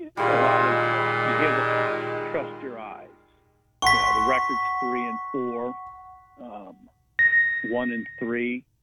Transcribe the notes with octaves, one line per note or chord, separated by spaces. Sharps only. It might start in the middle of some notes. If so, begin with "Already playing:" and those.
A#2 D#3 G3 G#3 F4
F#5 C6 C#6 B6
A#6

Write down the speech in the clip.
a lot of the. You hear this a lot. Trust your eyes. You know, the record's three and four, um, one and three